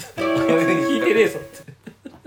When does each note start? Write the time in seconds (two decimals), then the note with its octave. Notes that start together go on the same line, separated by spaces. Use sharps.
0.18 E4 G4 C#5 D5